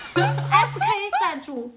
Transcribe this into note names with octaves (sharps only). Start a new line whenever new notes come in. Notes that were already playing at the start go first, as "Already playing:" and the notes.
C#3